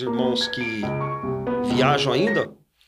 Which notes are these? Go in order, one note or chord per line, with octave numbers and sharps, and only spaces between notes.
A#3
B4
G#6
D7
C#2
C#6
C2
B3
C#2
G#4
C#5
A#6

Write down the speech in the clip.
irmãos que viajam ainda,